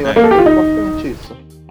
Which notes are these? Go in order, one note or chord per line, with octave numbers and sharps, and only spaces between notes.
A#3
A4
G4
F4
D#4